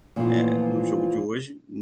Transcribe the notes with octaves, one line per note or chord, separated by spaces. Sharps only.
A#2 E3 F3 A3 B3 F4